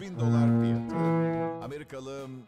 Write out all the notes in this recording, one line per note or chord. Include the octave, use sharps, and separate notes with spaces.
A#2
E3